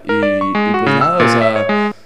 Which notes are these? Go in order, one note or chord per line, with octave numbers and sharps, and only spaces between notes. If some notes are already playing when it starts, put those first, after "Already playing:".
A#4
D5
C#6
G#3
F#4
C#3
E6
A#2
E5
C#5
G#3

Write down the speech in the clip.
Y, y pues nada, o sea,